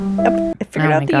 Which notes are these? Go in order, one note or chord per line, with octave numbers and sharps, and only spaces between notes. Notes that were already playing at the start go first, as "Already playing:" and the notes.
Already playing: G3
E4